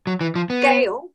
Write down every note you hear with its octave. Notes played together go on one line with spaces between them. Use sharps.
F#3
E3
F3
B3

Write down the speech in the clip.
creo